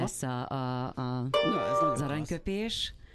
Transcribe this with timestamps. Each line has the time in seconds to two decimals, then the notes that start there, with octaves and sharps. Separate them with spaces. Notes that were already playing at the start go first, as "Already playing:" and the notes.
1.34 G4 A#4 D5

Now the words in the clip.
lesz a, a, a, Na, ez az aranyköpés,